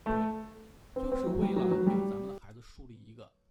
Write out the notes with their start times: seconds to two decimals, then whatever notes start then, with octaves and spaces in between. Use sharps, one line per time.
0.06 A3
0.96 C4
1.12 C4
1.27 F#3
1.42 G3
1.56 F#3
1.71 F#3
1.86 G3